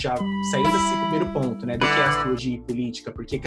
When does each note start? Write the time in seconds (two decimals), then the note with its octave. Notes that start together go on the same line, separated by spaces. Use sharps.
0.20 G3 B5
0.64 E4
1.81 D3 E3 B4 D5 F#5